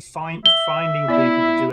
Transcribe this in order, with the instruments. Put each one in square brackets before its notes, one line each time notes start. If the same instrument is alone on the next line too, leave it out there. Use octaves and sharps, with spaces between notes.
[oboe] E5 [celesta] G7
[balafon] B3 D5 [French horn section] E4